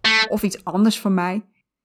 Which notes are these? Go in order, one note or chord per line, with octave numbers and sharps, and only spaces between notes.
A3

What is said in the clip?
of iets anders van mij